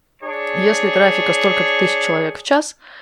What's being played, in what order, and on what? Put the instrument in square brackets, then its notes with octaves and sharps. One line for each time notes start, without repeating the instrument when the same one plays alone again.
[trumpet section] D4 G#4 C#5